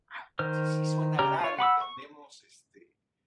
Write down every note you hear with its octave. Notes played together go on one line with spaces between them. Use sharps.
D#3 C5 F6
C#3 G4 C#5 A#5 F6
F4 C#5
F#5 B5 D6 E6
C#6